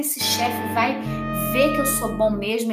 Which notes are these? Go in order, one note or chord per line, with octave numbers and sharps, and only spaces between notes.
G2 A3 D#4 A5
F#1 C#3 D#5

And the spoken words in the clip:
esse chefe vai ver que eu sou bom mesmo?